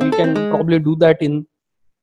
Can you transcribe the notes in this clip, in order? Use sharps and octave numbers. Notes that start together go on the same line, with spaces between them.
C4
A4
C4
G#3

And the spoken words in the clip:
We can probably do that in